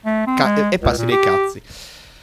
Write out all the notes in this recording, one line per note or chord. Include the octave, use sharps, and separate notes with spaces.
A3
C4
G#3
C#2
A#2
G4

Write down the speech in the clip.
ca- e, passi dei cazzi.